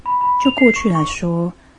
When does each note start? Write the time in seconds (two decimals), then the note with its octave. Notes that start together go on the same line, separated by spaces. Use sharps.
0.06 B5
0.21 B5
0.45 F7
0.58 C7
0.76 C#6
0.95 C#6